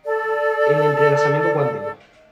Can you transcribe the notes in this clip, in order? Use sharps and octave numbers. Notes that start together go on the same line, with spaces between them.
A4 D5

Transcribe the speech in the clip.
El entrelazamiento cuántico.